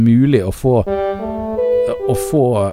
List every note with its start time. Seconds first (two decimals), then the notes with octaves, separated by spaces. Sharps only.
0.87 G3
1.20 A3
1.57 B4
2.00 G4